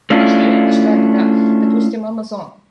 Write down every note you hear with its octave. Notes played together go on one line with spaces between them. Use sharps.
A3 C#4 D4 E4 F4